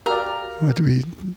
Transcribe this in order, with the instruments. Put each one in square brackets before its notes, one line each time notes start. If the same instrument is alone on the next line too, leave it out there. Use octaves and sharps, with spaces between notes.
[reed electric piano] F#4 F5 [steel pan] G4 D5 [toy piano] A#4 [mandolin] A#5 F6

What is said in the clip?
What do we